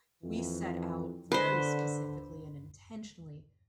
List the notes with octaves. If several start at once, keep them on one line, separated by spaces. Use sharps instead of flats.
F2 E3
D3 B4 C5